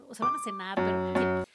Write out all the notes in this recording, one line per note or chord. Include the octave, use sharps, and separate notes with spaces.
D6
F#2
F#2